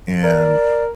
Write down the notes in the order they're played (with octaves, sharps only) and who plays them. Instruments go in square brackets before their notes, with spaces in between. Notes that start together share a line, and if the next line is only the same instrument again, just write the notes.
[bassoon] A#4 [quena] D5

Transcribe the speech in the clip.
And